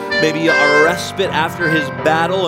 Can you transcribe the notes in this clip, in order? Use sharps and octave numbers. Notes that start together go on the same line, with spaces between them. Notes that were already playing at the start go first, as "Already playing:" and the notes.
Already playing: A#2 G3 D4 G4 A#4
A#2 D5
G3 D4 G4 A#4 C5
G1
F2 C3 G3
G1 C5
F2 C3 G3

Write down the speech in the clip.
maybe a respite after his battle.